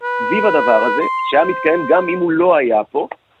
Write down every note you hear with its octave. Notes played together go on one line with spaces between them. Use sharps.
B4
C6
C5